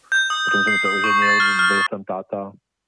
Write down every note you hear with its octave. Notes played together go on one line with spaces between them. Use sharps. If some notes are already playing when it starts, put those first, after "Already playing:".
G6
D#6
D#6
C7
D#6
C#6
A6
F6
F6